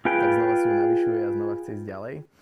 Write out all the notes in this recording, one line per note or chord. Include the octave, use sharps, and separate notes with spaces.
F4 G#4 B4 G5